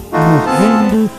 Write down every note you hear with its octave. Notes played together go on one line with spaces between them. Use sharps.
A3 D#4 F4 F#4
B3 C4 F4 G#4 A4 A5